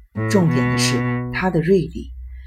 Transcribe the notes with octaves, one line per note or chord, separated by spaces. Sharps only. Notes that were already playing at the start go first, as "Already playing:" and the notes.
A2
B2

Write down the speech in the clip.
重点的是它的锐利，